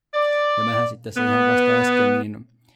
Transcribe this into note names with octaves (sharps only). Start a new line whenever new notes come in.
D5
B3